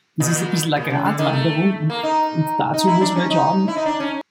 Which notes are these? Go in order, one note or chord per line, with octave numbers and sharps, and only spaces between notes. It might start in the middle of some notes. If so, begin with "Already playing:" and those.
A#2
A#2
C#3
D3
D#3
A3
A#3
D#4
D#4
E4
D4
C#4
D#4
E4
D#4
D4
C#4